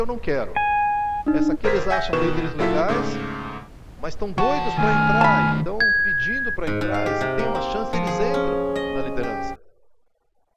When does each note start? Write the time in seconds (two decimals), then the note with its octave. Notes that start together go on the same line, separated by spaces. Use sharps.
0.56 G#5
1.26 D4 D#4
1.64 G1 A#4 C5 G#6 B6
1.90 E5 F#5 G#5 G6 A#6
2.13 B2 D#3 E3 B4 C#6 E7
2.59 A#2 F#3 E4 F4 A4 B6
2.88 G#2 C#3 A3 D6
4.38 E3 F#4 A5
4.78 D#3 A3 G#5 F6
5.21 A5 B5
5.80 G#6
6.67 G#2
6.81 G#2
6.94 F5
7.06 G4
7.21 C3
7.39 A#3
7.55 C4
7.93 F3
8.07 G#4
8.34 C#4
8.75 D#5
9.23 G4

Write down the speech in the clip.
eu não quero. Essa aqui eles acham líderes legais, mas estão doidos para entrar e estão pedindo para entrar, e se tem uma chance, eles entram na liderança.